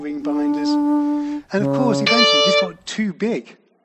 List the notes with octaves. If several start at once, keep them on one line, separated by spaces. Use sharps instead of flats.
D4
C#3
A4 D5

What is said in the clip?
ring binders. And of course, eventually it just got too big